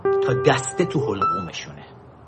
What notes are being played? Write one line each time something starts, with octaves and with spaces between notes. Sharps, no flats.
G4
E6